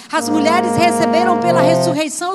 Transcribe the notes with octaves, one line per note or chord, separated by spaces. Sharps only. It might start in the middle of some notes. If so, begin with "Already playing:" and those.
G#2 A#3
C3 F3